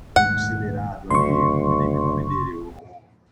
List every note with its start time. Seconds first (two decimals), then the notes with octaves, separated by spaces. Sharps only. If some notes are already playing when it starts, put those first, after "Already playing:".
0.16 D#1 G#2 A3 F#5
1.10 F#1 D2 C3 C6 C#6